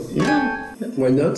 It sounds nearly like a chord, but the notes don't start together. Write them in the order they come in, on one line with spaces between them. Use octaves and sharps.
C#5 A4 G5 G#5